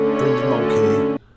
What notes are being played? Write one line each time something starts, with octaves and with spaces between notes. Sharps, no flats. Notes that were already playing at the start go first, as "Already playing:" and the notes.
Already playing: D3 A3 C#4
A4 C#5
F#4 A4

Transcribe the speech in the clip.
Brendan Mulkere,